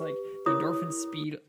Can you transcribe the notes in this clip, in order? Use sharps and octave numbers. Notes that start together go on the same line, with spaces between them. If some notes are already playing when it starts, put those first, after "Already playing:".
Already playing: G4 B4
E4 A#4 C#5 D#6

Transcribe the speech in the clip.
like the Endorphin Speed.